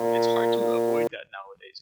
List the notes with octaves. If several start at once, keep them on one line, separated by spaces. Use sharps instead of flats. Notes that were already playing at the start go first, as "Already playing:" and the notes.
Already playing: A#2
A#2